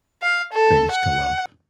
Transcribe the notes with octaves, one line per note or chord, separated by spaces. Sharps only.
F5
A4
F#5